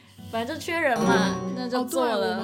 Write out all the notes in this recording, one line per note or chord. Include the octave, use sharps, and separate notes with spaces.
D#3
F#3
C3
F#3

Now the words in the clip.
反正就缺人嘛，那就哦，对，我做了。